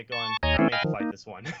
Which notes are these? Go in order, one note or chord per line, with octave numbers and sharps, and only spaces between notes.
A5 C#6
D#2 C#5 D#5 G#5 A#5
E3 A3 C4 C#4 E4
D#5 F5 G5 G#5 B5 F6
D#3 F3
A#3 D#4